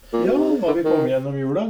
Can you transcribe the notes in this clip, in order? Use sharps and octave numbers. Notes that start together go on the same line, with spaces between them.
A#2
B2
C3
C#3
D3
D#3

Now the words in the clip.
Ja, hva vi kommet gjennom jula?